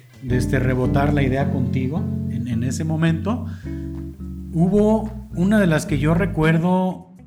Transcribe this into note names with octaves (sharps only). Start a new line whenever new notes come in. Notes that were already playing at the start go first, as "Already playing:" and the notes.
G#1 F#2 D3 G#3 D4
G#1 F#2 D3 G#3 D4
F#2 C#3 F#3 A3
F#2 C#3 F#3 A3
F#2 E3 A3
F#2 E3 A3
D2 C#3 F#3 C#4 E4
D2 C#3 F#3 C#4 E4
B1 B2 G#3
B1 B2 G#3
A1 G#2 E3 G#3
E3 G#3